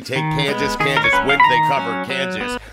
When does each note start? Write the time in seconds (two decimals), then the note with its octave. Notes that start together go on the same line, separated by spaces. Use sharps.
0.16 D#3
0.48 G#3 B3
0.80 D#3 G#4
0.97 A#4
1.04 C#5
1.12 F#3 C#4 B4
1.29 F5
1.40 B5
1.44 D#3 A#5
1.77 F#3 C#4
2.10 F#3
2.41 B3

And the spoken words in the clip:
Take Kansas. Kansas wins. They cover Kansas